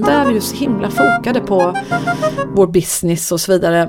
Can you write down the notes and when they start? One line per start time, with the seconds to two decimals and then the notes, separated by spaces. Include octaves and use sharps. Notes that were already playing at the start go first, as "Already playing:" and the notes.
0.02 F2 C#3 F3 A#3 G#4
0.13 A#4
0.24 C#5
0.65 C3 D#3 G3 A#3
0.97 F5
1.29 C#3 G3 C4
1.59 G#5
1.75 G5
1.91 C#2 C3 D#3 G3 F5
2.07 F5
2.22 D#5
2.37 C#5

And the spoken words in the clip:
ofta är vi ju så himla fokade på vår business och så vidare.